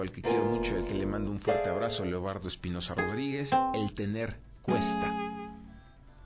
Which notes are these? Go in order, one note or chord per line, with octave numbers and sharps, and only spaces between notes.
D2 A#3 B3 F4 A#4 G#5
G#4 A4 C5 D5 E5 F5
G#4
C4
F#3 A3 C#4 G#4